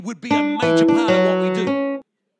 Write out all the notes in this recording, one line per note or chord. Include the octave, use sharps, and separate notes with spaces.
D4
E3
D4
F#3
C#4